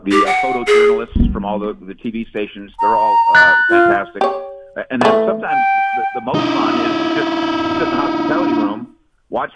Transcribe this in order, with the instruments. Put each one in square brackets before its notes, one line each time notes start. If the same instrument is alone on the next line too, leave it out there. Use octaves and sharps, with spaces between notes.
[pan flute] G4
F#5
G#4
[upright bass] G3 B3
[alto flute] A#5
[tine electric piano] F#6 A6
[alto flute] F4
[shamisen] G4 C#5
E3 A3
[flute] G5
[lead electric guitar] D#4 E4